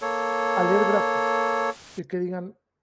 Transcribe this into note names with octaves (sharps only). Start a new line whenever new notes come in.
A#3 A4 C#5